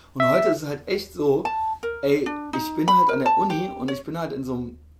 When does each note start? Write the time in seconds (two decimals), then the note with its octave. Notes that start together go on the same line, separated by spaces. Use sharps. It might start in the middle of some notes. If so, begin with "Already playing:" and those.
0.20 E5
1.45 A5
1.83 A#4
2.26 D4
2.53 D#4
2.88 B5
3.09 A#4
3.26 A5
3.50 G4
3.88 C#5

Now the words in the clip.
Und heute ist es halt echt so, ey, ich bin halt an der Uni und ich bin halt in so einem